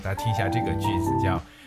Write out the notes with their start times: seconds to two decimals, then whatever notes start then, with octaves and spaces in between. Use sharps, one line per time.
0.17 D4 A5
0.27 G5
0.37 E3 F5
0.47 G5
0.61 G2
0.84 E4 A#5
1.06 C3 A5